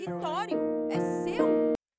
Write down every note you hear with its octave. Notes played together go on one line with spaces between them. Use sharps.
F3
A#3 D#4
F3
A#3 D#4